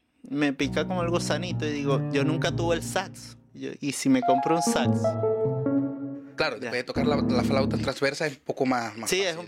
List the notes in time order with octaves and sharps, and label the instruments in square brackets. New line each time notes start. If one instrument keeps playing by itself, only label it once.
[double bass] B1
B1
A#2
D3
C3
A#1
[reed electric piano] F5
G#5
A#3
A2
E5
A4
C3
C#4
[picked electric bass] D1 D#2 A2 B3